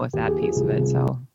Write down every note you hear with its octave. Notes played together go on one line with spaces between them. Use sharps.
D#2 G4
G#4
F3
G#4
C2
C3